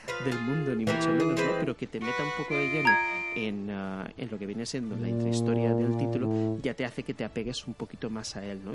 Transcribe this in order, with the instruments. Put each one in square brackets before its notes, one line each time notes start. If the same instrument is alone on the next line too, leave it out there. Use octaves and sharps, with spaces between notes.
[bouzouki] F3 B4 F5
F4 G#4
[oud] E3 [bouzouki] A#3 G4 G#5
[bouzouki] G#4
G#3 C4 B4
[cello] F#4 B4
[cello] F4 D#5 [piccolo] D7
[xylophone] A#5 G#6
[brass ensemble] A#2
A2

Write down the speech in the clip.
del mundo, ni mucho menos, ¿no? Pero que te meta un poco de lleno en, uh, en lo que viene siendo la intrahistoria del título, ya te hace que te apegues un poquito más a él, ¿no?